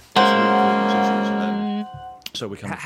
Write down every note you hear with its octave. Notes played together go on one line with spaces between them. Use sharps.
C#3 F#3 G#3 A#3 C5 F#5